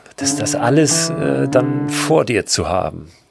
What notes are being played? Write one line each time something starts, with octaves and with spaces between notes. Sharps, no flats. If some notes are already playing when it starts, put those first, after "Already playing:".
C#3
D3
E3
C#3
D3